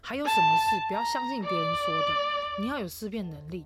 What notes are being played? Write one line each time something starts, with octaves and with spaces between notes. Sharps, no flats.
A5
A#5
D5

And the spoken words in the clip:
还有什么事不要相信别人说的，你要有思辨能力。